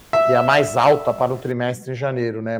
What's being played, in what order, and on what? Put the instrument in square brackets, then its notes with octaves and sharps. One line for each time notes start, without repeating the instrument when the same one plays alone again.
[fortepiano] E5